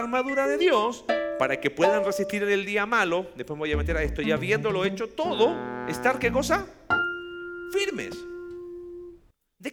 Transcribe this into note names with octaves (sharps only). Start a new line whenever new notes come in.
E6
D7
B6
G#4
G7
C6
E4 D5 E5
D5 A5
D#2
A#1
A#1
A3
C3
D3
E3
G3
B2 G#3 E4
A#1
F4 F6